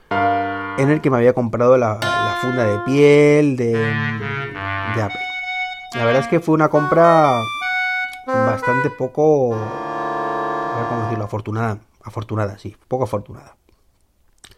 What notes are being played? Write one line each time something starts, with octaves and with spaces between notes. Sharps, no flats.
G2 A#4 F5
F4
D3
C#3
G2
F#5
F#5
A#3
F#4
D#5
D6
F#5
C4
B4
A2 D3 A#3 F4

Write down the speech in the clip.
en el que me había comprado la, funda de piel de, de, Apple. La verdad es que fue una compra bastante poco, a ver cómo decirlo, afortunada, afortunada, sí, poco afortunada.